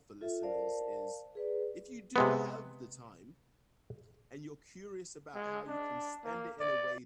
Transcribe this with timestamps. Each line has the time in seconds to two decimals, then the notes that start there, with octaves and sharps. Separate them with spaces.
0.21 F4 A4 E5
0.43 A#4 C5 D5 F5 A5
1.35 G#4 B4 D5
2.16 C3 G#3 B3
5.35 G#3
5.68 D4
6.24 A#3
6.60 D5